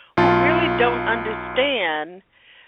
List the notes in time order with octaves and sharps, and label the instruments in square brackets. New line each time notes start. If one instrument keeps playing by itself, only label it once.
[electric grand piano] B1 F4 A5